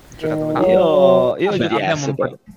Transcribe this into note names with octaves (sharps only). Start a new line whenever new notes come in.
D#3
F#3
F#3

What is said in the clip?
Ah. Io, io, Vabbè, po'-